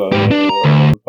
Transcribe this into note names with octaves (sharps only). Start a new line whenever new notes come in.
G#2 G4
D4
A#5
D2